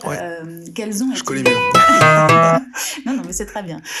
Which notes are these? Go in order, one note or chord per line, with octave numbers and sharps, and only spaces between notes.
B4
E5
D#3
E3